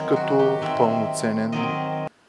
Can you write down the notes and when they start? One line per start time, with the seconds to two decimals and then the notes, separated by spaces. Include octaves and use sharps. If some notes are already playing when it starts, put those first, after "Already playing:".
Already playing: D#3 F#3 C4 D#4
0.16 F#4
0.39 G4
0.61 D#3 F#3 C4 E5
1.52 D#3 F#3 C4 D#5